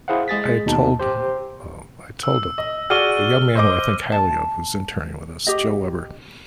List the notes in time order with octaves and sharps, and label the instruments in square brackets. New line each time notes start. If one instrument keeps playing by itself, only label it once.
[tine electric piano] E4 G#4 C5 F5 F#5
G#3 G#4 A6 B6
D#2 B2 D#4 A5
G4 C5
[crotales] E6
[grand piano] D#5
[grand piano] F#4 G#4 D5 [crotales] F6 D#7 G7
[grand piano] C5 D#5 D6
[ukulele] A5
G4 D#5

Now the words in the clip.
I had told uh, I told a, a young man who I think highly of, who's interning with us, Joe Weber.